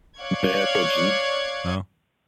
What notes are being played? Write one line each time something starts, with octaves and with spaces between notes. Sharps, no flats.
C#5 D5 F5 C#6 F#6 G#6